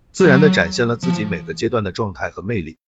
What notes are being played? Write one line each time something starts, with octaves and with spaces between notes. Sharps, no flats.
F#3
F3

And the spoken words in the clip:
自然的展现了自己每个阶段的状态和魅力。